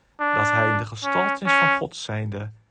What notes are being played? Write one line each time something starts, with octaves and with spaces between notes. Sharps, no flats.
D4
C#4
C#4